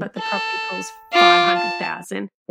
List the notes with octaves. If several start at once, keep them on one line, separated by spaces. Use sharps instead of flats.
A4
F4 D6
A5